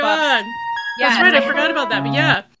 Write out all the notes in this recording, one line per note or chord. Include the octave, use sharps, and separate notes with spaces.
A#5
G#6
A#3
C#5
E4
C#3